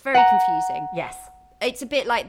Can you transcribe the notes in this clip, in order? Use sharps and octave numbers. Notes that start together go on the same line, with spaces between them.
F#5 A#5